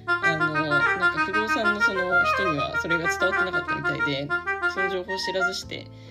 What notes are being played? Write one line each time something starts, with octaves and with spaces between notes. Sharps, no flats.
F4
G4
F4
D#4
F4
A#4
G4
F4
D#4
D#4
D#4
F4
A#4
C5
F5
D#5
C5
D#5
D#5
A#4
A#4
G4
F4
G4
F4
F4
D#4
F4
A#4
F4
G4
F4
G4
A#5
A#5
F5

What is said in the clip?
あのなんか不動産のその人にはそれが伝わってなかったみたいでその情報を知らずして